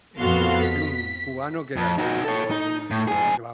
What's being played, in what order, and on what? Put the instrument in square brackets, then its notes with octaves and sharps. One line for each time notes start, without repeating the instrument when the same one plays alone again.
[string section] F2 B3 F#4 A4 F5 C6
B6
[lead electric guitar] F2
D#4 F#4
A4 C#5
D#4
A2
F#2 G#4